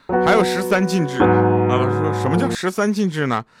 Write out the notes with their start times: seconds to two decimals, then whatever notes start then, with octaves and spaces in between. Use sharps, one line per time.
0.09 F#3 B3 F#4
1.20 G#2 F#3 B3
2.32 F3 A#3